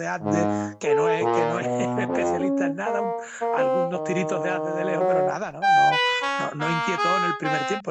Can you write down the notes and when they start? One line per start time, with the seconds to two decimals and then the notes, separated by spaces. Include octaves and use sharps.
0.22 G#2
0.86 A4
1.20 A#2
1.60 B2
2.07 F2
2.39 C#4
2.86 A#3
3.41 A#3
3.58 C4
3.94 D#3
5.00 F#3
5.63 G5
5.91 B4
6.22 C#4
6.60 A#3
6.98 G#4
7.44 C4